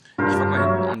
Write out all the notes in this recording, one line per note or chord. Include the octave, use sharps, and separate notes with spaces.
G2 F4 A#4 C5
F#3 C#5 E5